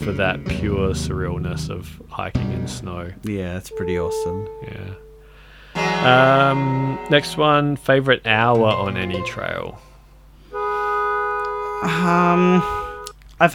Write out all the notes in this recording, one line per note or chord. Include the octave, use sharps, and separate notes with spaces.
D2 C#3
D#2 C3 F#3
D2 B2 G3
A4
E2 F#3 G#3
A#3
D4
A#2
C5
A#2
F4
C5
G#4 B4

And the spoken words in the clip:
for that pure surrealness of hiking in snow. Yeah, it's pretty awesome. Yeah. Um, next one, favorite hour on any trail. Um, I've